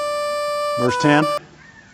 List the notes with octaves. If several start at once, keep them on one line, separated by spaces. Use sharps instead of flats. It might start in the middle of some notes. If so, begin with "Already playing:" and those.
Already playing: D5
B4
D5